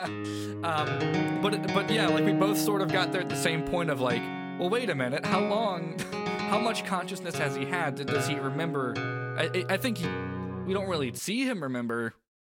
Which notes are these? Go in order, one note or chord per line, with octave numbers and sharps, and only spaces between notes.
G#2
B2
C#3
D#3
F#3
F#3
D#3
D#3
C#3
C#3
F#3
G#3
F#3
G#3
F#3
G#3
F#3
C#3
B2
C#3
B2
F#2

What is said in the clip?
um, but but yeah, like we both sort of got there at the same point of like, well, wait a minute, how long, how much consciousness has he had? Does he remember? I I- think he, we don't really see him remember